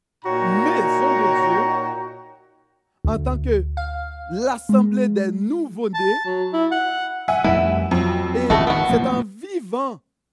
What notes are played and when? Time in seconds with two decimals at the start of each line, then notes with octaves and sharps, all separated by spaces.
0.25 A#2 D#4 F#4 C#5 G5 A#5
3.05 D2
3.77 F5
4.69 G#3
5.94 A5
6.26 F#3
6.53 E4
6.71 F#5
7.28 E5 F#5 G#5
7.44 F2 G3 A3 E4
7.91 F2 F#3
8.50 G#1 C#2 A3 B3 F#4
8.67 D#3 B3 F#4
8.90 A2 F3 A#3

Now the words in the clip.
maison de Dieu, en tant que l'assemblée des nouveaux-nés. Et c'est en vivant